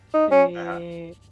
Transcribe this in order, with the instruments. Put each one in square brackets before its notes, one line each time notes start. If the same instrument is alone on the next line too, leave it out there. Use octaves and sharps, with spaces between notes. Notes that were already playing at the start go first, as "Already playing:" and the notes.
[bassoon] D#4
C#4